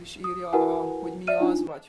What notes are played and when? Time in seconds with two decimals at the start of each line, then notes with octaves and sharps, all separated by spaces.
0.24 D#6
0.53 E4 F#4 A#4 B4 F#5 G#5
1.27 D5 E5 F6 D#7
1.40 D4 D#4 F4